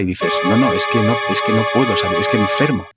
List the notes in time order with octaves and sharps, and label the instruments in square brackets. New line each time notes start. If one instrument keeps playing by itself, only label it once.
[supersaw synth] G#4 D5 C#6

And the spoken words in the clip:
Y dices, no, no, es que no, es que no puedo salir, es que enfermo.